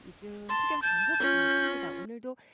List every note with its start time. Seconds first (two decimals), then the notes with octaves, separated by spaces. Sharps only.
0.49 A5 C6
0.82 A5 G6
1.20 C#4 F4